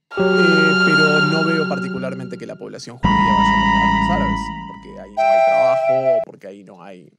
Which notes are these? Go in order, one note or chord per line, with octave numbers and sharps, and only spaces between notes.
F#3 G4 F6
A1 G3 G#3 A#5 B5
E5 G5